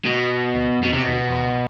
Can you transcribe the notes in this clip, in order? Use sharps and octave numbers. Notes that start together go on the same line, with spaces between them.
B2
B2
C3
B2